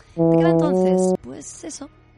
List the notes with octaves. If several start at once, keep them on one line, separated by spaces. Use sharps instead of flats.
E3
F#3